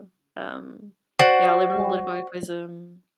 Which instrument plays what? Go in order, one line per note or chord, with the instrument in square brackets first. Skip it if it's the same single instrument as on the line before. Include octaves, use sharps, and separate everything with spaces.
[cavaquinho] F#4 [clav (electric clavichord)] C5 D5 F#5